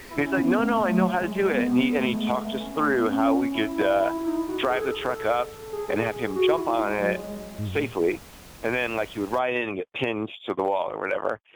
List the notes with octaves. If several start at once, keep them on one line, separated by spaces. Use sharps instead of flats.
E4
C#4
B3
A3
A3
F#3
G#3
G#3
B3
A3
G#3
A3
B3
C#4
A3
B3
C#4
E4
E4
D#4
F#4
G#4
A4
A4
G#4
G#4
F#4
E4
D#4
G#3
F#3
G#3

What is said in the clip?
he's like, no, no, I know how to do it. And he and he talked us through how we could uh, drive the truck up and have him jump on it Mhm. safely. And then like he would ride in and get pinned to the wall or whatever.